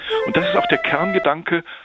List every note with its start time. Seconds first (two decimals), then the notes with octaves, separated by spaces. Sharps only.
0.10 A4
0.21 C5
0.32 C5
0.42 D5
0.56 F5
0.71 E5
0.85 E5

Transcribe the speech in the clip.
Und das ist auch der Kerngedanke